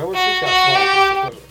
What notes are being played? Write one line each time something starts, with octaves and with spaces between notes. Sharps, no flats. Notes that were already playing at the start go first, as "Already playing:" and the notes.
F#4
F#4
G4